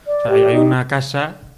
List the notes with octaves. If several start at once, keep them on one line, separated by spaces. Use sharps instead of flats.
D5
G4
D#4